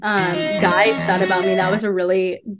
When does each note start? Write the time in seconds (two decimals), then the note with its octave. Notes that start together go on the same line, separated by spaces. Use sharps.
0.19 E3
0.34 D#4
0.59 F2
0.71 D#5
0.86 C#4
0.97 E2
1.10 F#3
1.22 F#4
1.43 E5
1.61 E2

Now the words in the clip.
um, guys thought about me. That was a really